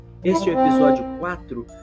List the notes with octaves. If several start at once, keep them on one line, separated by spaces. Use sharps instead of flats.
F#3
E4
G3
G#3
C4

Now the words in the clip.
Este é o episódio 4,